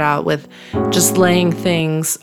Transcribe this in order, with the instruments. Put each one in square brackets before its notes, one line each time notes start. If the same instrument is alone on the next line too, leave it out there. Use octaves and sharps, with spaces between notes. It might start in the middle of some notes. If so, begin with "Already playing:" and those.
Already playing: [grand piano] F#3 B3
A2 G#3 C#4 F#4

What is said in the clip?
out with just laying things